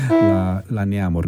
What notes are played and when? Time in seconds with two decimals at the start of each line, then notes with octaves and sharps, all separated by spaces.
0.10 E4